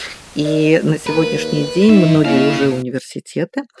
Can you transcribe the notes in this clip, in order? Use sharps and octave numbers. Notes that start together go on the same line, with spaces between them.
A#4 D5 D#5
D#2 A#4 B4 A#5
F#2 D#4 E5
A#3 E4 G#4 C#5 D#5 F5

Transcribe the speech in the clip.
И на сегодняшний день многие уже университеты